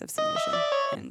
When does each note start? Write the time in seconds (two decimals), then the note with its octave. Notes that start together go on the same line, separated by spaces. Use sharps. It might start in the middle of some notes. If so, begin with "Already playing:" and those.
0.18 D#5
0.36 E5
0.53 D5
0.72 C#5